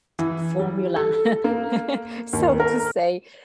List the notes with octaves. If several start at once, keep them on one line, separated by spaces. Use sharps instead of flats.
E3
G3
A4
A#3
D#2
A#4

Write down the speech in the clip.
formula so to say.